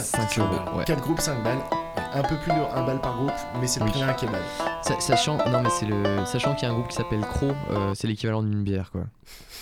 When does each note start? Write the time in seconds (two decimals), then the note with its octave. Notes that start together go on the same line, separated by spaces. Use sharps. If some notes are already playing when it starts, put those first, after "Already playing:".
0.14 D4 A5
0.40 E3
0.67 E3
0.92 B3
1.19 D4
1.45 E3
1.72 E3 B5
1.97 B3 A5
2.24 D4 G#5
2.50 E3 F5
2.76 E3
3.03 B3
3.28 D4 F5
3.55 E3
3.81 E3
4.08 B3 E5
4.28 C5
4.34 D4
4.60 E3
4.67 A5
4.86 F3 A5
5.12 B3 F5
5.39 D4 E5
5.46 D5
5.54 E5
5.65 F3 C5
5.91 F3
6.05 D5
6.18 B3
6.43 D4 E5
6.70 F3
6.96 F3
7.23 B3
7.50 D4
7.76 F3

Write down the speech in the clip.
5 5 euros. balles. Ouais. 4 groupes, 5 balles. Oui. Un peu plus de 1 balle par groupe, mais c'est le Oui. prix d'un kebab. Sa- Sachant, non mais c'est le, sachant qu'il y a un groupe qui s'appelle Crow, euh, c'est l'équivalent d'une bière quoi.